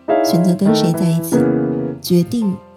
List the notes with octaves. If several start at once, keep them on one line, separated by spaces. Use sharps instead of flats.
D#4 E4 G#4 C#5 E5 F5
D#3 A3
E3 E4
C#3 E3 A#3 B3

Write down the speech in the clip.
选择跟谁在一起，决定